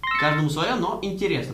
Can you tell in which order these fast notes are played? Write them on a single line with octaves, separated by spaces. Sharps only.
C6 A#6 E6 C#7 A6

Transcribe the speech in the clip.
каждому свое, но интересно.